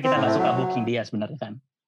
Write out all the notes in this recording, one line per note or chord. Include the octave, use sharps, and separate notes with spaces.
C4
A2
A3
F#3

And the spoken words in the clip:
kita nggak suka booking dia sebenarnya kan.